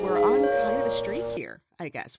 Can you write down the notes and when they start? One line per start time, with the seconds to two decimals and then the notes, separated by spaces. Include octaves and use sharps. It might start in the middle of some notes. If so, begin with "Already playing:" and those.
Already playing: G#2 G#4
0.16 F5
0.43 A#2 C#5